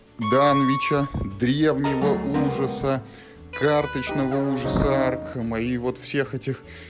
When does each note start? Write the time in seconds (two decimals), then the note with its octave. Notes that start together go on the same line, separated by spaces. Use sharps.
0.21 C#6
1.84 A4 A#4 D#5 A5 A#5
2.01 F#3 A3 G#4
2.34 C#2 B3 C4 A#4
3.53 B4
4.07 D#4 G4 D#5
4.31 C#3
4.65 C3 F#3 D#4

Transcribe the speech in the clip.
Данвича, древнего ужаса, карточного ужаса Аркхема и вот всех этих